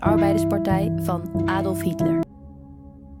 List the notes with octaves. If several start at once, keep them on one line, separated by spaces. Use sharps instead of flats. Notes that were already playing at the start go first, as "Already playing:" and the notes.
G2 E3 G3 E4
G2 E3 G3
G2 E3 G3 E4
E3 G3 E4